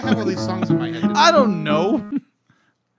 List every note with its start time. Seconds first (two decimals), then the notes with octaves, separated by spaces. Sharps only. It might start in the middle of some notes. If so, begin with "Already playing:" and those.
0.03 A2
0.37 A2
0.70 E3
1.03 G#3
1.37 G#3
1.69 G#3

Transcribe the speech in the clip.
have all these songs in my head? Today? I don't know.